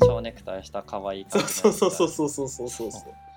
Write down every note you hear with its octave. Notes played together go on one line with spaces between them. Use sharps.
A#1 B4